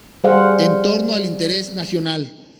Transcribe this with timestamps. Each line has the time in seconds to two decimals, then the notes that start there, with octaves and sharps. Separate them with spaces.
0.24 G3 G#4 C5 F5 F#5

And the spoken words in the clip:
en torno al interés nacional